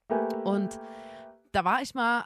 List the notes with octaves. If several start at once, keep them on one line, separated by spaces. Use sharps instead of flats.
A3 A#3 G4 B4 E5 G#5